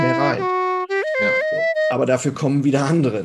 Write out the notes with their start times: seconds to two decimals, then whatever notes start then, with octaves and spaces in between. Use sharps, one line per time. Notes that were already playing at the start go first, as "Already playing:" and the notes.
Already playing: E4
0.37 G4
0.42 F#4
0.89 G4
1.03 D#5
1.15 C5
1.41 D#5
1.58 E5
1.75 D#5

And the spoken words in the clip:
mehr rein. Ja. So. Aber dafür kommen wieder andere.